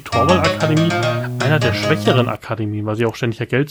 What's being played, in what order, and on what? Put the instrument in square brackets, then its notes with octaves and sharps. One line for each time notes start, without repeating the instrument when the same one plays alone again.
[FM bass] F#2 [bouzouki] A#3
[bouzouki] G#3
[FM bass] G#2 [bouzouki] F#3
[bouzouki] D#3
[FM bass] A#2
[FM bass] G#2 [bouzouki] D#3
[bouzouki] F3
[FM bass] A#2 [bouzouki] D#3
[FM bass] B2
[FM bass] A#2 [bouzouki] F#3
[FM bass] F#2 [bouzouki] G#3
[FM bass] G#2
[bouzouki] G#3
[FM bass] A#2 [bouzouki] A#3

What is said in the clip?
Torwall-Akademie einer der schwächeren Akademien, weil sie auch ständig ja